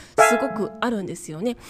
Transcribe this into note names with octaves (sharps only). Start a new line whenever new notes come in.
A4 E5 F5 G#5